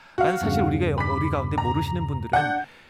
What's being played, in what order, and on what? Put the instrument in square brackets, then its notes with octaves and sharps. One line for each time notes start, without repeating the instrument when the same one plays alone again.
[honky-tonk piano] F#4 F5
[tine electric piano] E2 G2 C#3
[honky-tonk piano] B5 D6 B6
A#5
[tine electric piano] D4 D5 [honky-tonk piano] F#5 G6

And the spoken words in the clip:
라는 사실 우리가 우리 가운데 모르시는 분들은